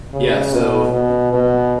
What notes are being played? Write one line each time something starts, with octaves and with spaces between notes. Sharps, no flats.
C#3
B2
B2
B2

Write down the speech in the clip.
yeah, so